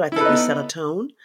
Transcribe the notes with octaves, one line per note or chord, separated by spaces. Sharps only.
B3 D#4 E4 A4 B4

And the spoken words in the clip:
I think we set a tone